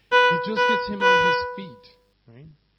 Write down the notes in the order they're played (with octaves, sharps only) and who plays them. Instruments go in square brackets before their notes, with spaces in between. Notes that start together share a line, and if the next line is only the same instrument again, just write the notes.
[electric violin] B4
B4
B4